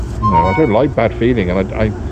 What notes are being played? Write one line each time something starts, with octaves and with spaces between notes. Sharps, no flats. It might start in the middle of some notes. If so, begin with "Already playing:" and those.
C6
A#5
F#5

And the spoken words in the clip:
you know I don't like bad feeling and I, I